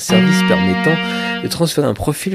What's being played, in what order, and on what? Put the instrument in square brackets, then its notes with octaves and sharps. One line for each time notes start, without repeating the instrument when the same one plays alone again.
[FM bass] F#3 [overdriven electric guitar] A#3